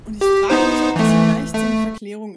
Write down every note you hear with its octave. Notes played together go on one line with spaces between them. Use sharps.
G4
B3 D#4 C5
E3 A3
A3